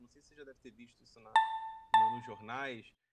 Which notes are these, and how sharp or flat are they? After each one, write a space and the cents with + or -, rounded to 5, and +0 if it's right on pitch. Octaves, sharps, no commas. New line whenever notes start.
A5 +15
A5 +5